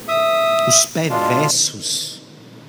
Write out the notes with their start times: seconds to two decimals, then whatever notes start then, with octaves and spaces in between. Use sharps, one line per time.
0.08 E5 D#6
1.10 B2 G#3 D4 F4